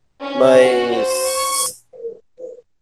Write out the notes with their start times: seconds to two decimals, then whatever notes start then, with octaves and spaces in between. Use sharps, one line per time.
0.23 C#4
0.62 F#4
0.94 C5
1.27 C#6